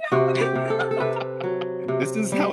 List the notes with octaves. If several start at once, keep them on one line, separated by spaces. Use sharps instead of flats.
C3 F#4
G4
C3
A4
A4
C3 B4
F#3
C3
G3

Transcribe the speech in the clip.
not what I meant. "This is how